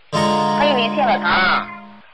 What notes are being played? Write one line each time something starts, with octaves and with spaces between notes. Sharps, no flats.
D3 G#3 F4 A#5 C#6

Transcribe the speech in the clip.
还有灵性了他。啊，